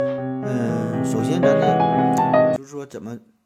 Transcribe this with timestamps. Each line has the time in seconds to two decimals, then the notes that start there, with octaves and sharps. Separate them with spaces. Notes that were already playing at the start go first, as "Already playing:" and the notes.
Already playing: C3 C#5
0.18 C3
0.43 G#3
0.68 E3
0.93 C3
1.18 C3
1.43 G#3 C#5
1.62 F#5
1.68 E3
1.80 G#5
1.92 C3
1.98 F#5
2.18 C3 A5
2.34 D#5